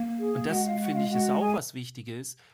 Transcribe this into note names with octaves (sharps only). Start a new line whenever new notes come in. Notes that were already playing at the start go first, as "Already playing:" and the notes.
Already playing: A#3
G#4
G#3 F#4 F#5
F4 F5
F#4 F#5
F4 F5
F#4 F#5
G#4 G#5